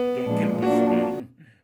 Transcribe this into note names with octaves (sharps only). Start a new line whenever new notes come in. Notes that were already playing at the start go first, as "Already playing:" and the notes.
Already playing: B3
A#2 F3 G#3 D4
F3 A#3 D4 F#4